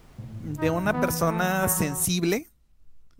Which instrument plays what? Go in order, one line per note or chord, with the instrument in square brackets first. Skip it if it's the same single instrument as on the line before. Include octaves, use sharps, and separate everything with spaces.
[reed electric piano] G#2
A2
G#2
[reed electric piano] E2 [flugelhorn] D#4
[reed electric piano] F#2
E2
D#3
[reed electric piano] E3 [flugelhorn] B3
[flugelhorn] A3
F#3